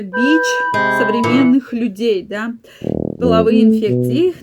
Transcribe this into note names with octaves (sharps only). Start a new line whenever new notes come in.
B4 B5 G6
C3 G#3 G6
A#2 D3 E3 C#7
D#1
F2
A3
B2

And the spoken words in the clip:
бич современных людей, да, половые инфекции. Их